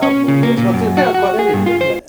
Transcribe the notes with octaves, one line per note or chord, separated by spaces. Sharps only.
C#4
C#3
A#3
A#2
F#2
F#4
F#4
G#4
G2
F4
C5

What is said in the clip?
album all year as well because it came out quite early in the year, didn't it?